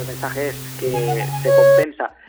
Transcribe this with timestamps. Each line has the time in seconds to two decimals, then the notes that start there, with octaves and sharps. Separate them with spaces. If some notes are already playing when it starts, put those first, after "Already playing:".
Already playing: C3
0.87 C3
0.94 C#3 G#5
1.07 F#5
1.20 G#5
1.33 G#5
1.46 C#5